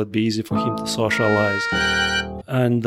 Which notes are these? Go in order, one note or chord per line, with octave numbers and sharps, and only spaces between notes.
A1 A3 D#6
A#4
D#1 G5 F#6